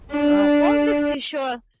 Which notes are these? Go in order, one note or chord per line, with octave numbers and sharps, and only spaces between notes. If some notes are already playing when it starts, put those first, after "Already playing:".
D4